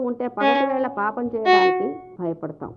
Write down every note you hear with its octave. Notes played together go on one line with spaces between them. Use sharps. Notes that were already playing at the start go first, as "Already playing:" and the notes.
C#4
F#4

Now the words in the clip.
ఉంటే పగటి వేళ పాపం చేయడానికి భయపడతాం.